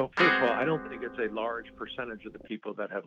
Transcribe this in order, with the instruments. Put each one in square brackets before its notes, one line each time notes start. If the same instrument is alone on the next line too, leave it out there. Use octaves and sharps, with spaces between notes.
[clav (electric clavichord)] G3 G#3 B3 C4 F#4 G#4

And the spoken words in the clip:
first of all, I don't think it's a large percentage of the people that have